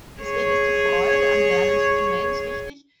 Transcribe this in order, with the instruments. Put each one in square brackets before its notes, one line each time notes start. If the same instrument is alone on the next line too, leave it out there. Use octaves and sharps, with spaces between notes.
[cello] G#4 C#5